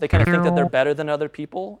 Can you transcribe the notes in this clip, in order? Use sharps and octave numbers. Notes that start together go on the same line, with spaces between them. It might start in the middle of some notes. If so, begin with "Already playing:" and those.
F#2
A2
F3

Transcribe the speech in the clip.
They kind of think that they're better than other people.